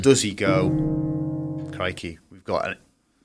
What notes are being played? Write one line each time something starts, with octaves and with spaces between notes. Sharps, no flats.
F#1 D#3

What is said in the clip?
does he go? Crikey, we've got an